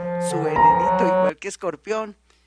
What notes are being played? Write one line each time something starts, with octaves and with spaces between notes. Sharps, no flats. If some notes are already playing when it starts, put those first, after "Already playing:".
Already playing: F3
D3
D#3
E3 A#5
F3
F#3